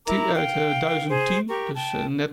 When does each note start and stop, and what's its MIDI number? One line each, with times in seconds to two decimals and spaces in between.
0.06 0.33 64
0.06 0.33 70
0.06 0.33 82
0.06 0.33 86
0.35 1.07 77
0.35 1.07 79
1.08 1.38 68
1.08 1.38 72
1.48 1.70 67
1.48 1.70 70
1.48 1.70 85
1.76 2.04 79
1.76 2.04 81